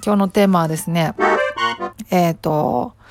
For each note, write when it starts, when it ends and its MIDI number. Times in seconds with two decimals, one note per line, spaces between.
1.20 1.35 56
1.20 1.35 58
1.20 1.35 63
1.20 1.35 66
1.20 1.35 67
1.20 1.35 69
1.35 1.50 72
1.35 1.50 74
1.57 1.72 46
1.57 1.72 82
1.57 1.72 84
1.57 1.72 85
1.57 1.72 90
1.79 1.87 55
1.79 1.87 59
1.79 1.87 65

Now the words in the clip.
今日のテーマはですねえっ、ー、と